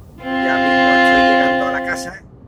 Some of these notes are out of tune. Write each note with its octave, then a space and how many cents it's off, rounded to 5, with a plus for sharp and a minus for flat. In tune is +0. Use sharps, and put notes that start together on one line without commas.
C4 +10 F4 +0